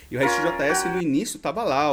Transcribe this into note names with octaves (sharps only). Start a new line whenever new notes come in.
C#4 F4 A#4
F#4 F#5 G5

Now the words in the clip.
E o RxJS no início estava lá.